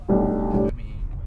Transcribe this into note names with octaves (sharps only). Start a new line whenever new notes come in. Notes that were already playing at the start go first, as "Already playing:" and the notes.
B1 A2 G3 D4 G4
A2 G3 D4